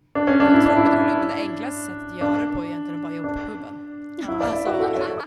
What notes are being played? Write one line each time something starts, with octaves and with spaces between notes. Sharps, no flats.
D4
C#4
D4
E4
D4
E4
D4
D4
D4
E4
D5
E5
F#4
A4
C#5